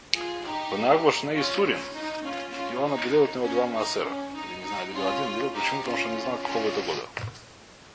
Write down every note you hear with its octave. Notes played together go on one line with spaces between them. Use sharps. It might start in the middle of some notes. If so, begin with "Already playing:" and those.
F4 G#4
D#4 G4
C#4 F4
C#4
D#4
C#4 F4
C#4 F4
D#4
C#4
D#4
C#4
D#4
D#4
C#4 F4
D#4 G4
C#4 F4
C#4 F4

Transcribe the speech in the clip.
В Нагвашне и Сурин. И он отделил от него два маасера или не знаю, отделил один, отделил. Почему? Потому что он не знал, какого это года.